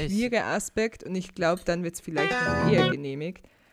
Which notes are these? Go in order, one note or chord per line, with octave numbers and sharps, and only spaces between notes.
G4
B3
F1 E2 D5
C3 E3 A#3
F#4 C5 D5